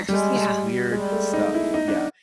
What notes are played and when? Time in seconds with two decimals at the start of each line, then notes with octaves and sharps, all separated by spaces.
0.08 G3 G#3
0.92 G3 G#3
1.12 A3
1.33 D#4
1.54 E4
1.74 D#4
1.88 D4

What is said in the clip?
It's just Yeah. this weird stuff. Yeah.